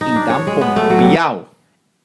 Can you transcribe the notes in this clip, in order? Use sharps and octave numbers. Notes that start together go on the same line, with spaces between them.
D#4
D4
C#5
G#3
B3
A3
F#3
G3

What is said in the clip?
y tan pompeado.